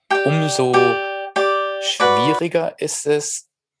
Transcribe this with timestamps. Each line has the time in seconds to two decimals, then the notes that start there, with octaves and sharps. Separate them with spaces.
0.10 G4 D5 G5
0.73 G4 D5
1.36 G4 D5
2.00 F#4 B4 D5